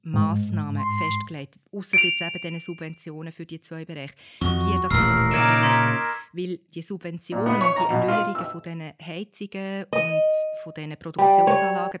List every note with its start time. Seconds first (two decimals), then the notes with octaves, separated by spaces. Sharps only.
0.14 G#2
0.79 C6
1.93 D7 F7
4.41 F2 F#4 C#6
4.90 D#1 A1 A#4 E6 F6 C7
5.31 A#2 C#3 D#4 D6 G#6 A#6 E7
5.63 C6 G#6 B6
7.32 A#2
7.46 B3
7.61 C#5
7.76 A#5
7.90 B2
8.08 F4
8.35 E6
9.93 D#5
11.19 G3
11.47 C#5